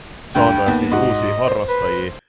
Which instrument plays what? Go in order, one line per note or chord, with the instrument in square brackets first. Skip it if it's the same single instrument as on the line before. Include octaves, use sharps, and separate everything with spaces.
[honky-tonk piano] D2 G2 [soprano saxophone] G5
[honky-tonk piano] D#2 B3
[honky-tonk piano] G#2 F#4 [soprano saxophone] D#5
[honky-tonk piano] C5
[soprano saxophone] B4